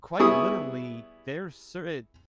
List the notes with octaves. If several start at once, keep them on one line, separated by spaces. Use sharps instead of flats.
G3 B3 E4 G#4 C#6 D#6